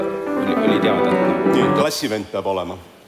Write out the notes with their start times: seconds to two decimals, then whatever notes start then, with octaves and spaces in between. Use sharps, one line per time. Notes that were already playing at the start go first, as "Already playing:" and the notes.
Already playing: E3 G3
0.26 D4
0.36 C4
0.47 B3
0.57 A3
0.67 E3 G3
0.82 G3 B3
0.98 G3 B3
1.11 F#3
1.22 E3 G3
1.46 E3 G3
1.61 D3 F#3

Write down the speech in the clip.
oli, oli teada, et nagu nii, klassivend peab olema.